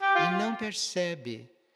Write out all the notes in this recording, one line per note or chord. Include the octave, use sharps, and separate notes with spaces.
G4
F4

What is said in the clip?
e não percebe